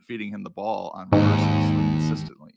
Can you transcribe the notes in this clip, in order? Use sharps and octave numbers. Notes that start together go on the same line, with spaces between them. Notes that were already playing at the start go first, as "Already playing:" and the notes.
D#2 G#2